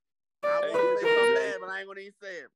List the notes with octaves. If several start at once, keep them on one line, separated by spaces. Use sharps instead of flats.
D5
B4
A#4